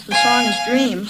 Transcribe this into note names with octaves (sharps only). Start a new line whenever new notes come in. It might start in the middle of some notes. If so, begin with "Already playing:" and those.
F5 G#5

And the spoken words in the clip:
The song is Dreams.